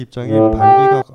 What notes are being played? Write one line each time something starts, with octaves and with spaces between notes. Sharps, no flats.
A2
G4